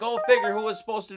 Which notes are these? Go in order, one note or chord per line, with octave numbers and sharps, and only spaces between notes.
D#5
G5
B4
A#5
F5